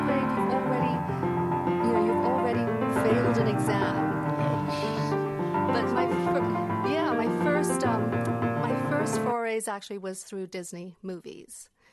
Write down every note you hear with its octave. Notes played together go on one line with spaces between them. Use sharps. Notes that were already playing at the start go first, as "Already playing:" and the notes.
Already playing: D2 A2
C4
D3
G3
C4
D3
F2
F2
C3
F3
F2
F2
F3
G2
F4
G2
G2
F4
A#2
A3
C4
C2
A#2
A#2
C3
D#3
C2
C2
D#3
D#3
D3
D3
G2
D3
A3
D3
G4
G4
F3
G2
C4
G4
F4
F3
F4
A2
F4
A2
G4
D#4
A#3
F3
F3
G4
C4
A#2
A#2
A#2
A#2
A#2
D3
C4
D3
A3
A3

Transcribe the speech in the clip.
grade. You've already, you know, you've already failed an exam Oh, but my fir- yeah, my first um, my first forays actually was through Disney movies.